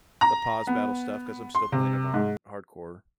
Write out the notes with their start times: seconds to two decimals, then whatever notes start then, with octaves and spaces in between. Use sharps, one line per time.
0.21 A#5
0.67 B3
1.55 C6
1.72 C3
2.14 G#2